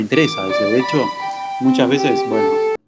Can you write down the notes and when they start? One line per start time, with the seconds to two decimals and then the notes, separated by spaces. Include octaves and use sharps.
0.13 D6
0.50 D5
0.82 B5
1.22 G5
1.64 C4
1.97 G4
2.33 A4